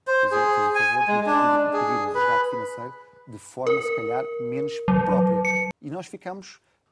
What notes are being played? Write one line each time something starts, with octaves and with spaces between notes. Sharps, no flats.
C5
G#4
G#5
G#3
D4
G#4
B4
A#4
F#3
C#7